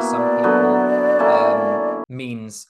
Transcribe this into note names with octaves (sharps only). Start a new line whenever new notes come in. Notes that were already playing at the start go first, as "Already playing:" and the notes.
Already playing: B2 A#3 E4
D5
D3 F#3 B3
D3 A#3 C#4 E4